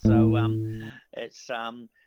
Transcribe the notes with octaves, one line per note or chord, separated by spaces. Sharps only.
A2